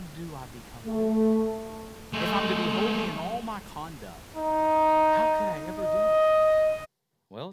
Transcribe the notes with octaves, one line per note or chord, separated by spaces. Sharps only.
A3
G#3 A3
D#4
D#5